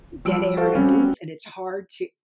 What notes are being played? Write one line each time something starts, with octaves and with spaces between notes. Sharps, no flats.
F3 G3 E6 D7
F#4 A4 C5 F5
G3 C4 C#4 F#4